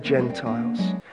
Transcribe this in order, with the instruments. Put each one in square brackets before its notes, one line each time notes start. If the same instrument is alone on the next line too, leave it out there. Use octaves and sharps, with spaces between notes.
[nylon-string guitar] E3 F#3 A#3 C4 A#4 C5
G#3 A3 A#4 B4 D#5
C4 D5 G5
A#3 B3 D4
F#3 G#3 A3 B3 D4